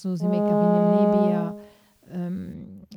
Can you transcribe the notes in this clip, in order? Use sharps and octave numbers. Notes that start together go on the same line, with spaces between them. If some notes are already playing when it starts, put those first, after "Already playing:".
G#3